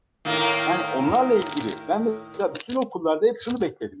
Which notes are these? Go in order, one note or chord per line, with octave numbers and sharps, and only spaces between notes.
A2 D#3 A#3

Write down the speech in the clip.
Yani onlarla ilgili ben mesela bütün okullarda hep şunu bekledim.